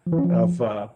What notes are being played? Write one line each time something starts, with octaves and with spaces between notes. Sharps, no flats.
F3
E3
C#4
F3